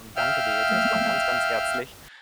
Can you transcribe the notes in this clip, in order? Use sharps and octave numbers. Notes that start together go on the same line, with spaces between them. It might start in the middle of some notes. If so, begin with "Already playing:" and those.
E5 F5 G5 F6